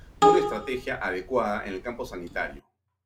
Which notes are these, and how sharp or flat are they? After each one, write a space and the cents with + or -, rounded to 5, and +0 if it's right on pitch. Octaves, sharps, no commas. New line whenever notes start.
G#4 -25